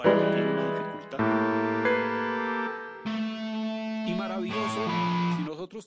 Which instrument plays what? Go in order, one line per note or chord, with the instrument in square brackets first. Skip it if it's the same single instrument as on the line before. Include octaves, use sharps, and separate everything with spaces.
[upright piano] E3 G3 G#3
[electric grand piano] A2 [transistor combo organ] A#3 G4 A4
[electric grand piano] B4 G#6 C7
[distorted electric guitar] A3
A2 C#5
F3 B5